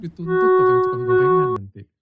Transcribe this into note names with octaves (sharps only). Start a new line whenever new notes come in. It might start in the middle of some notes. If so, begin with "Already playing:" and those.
F#4
F#4